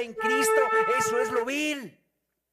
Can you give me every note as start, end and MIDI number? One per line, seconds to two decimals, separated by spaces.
0.17 1.39 69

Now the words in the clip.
en Cristo, eso es lo vil.